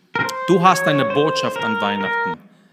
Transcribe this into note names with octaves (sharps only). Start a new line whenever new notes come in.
A#4
C5
C#5
C5
A#4
A#4